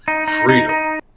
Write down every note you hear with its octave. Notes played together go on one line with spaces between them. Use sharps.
D#4
D#4
D#4
D#4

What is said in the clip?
freedom,